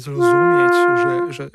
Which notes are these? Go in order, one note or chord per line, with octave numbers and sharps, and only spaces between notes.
F4